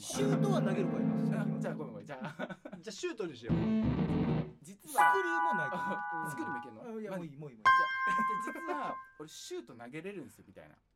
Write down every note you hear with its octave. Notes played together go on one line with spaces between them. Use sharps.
D#3 E3 F#3 A3 A#3 C4
D1 A#2 E3 F3
A3
C#2 B2 D#3
D#3 F#3 G#3 A#3
F#1 E2 G#2 D3
B1 D#3 F#3 A#3
G#5 B5 D6 F#6
C6 G6